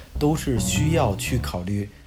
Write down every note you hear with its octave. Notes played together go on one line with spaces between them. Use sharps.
C2
D#1 G2 A#2 F#3
F2 B2 D4
D2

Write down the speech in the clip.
都是需要去考虑，